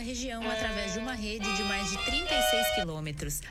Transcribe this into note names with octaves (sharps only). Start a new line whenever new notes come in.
A3
G4 D#6
F5
D#5 F#5